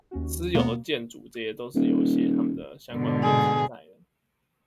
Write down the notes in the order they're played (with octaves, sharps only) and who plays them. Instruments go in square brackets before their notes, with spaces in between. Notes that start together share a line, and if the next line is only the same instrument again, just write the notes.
[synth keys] D#2 C#4 F#4
[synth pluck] B2 A#3 [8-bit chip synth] G#3 B3
[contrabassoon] D#1
[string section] G#2 B2 D3
[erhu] G#4